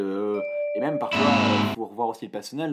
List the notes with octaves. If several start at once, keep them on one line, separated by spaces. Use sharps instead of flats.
D5
G#2 A#3 C4 E4 F#4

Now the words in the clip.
Euh, et même parfois, faut revoir aussi le passionnel.